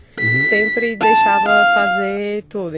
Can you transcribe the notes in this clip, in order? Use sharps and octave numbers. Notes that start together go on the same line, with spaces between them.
B6
A5
F5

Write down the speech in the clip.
Uhum. sempre deixava fazer tudo.